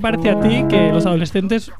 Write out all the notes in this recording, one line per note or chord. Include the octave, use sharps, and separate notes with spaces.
E3
G#3
C#2
E4
G#3
E4